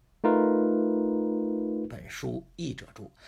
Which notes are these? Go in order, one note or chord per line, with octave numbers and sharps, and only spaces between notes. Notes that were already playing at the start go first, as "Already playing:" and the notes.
A3 D#4 F4 A#4 B4